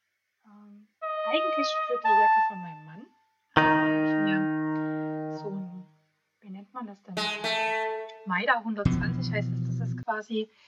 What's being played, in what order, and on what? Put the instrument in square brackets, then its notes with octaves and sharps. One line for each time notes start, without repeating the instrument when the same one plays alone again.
[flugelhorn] D#5
[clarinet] A5
[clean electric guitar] D#3 D#4
[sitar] G#3
A3
[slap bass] B2 E3 F3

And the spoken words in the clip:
Ähm, eigentlich für die Jacke von meinem Mann. Ähm, da habe ich mir so ein, wie nennt man das denn? Maida 120 heißt das. Das ist quasi,